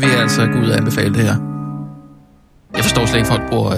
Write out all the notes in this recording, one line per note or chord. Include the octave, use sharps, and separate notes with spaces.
D3 G#3 B3 C#4
C2 G4 A#4 D#5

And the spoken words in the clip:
vil jeg altså gå ud og anbefale, det her. Jeg forstår slet ikke, at folk bruger